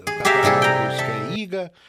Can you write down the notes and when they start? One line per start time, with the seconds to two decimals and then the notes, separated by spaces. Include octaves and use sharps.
0.07 G#4
0.25 G4 G#4 A#4 E5 F5
0.43 C3 G3 E4 G#4 A4
0.62 G5 A#5
0.98 A4 E5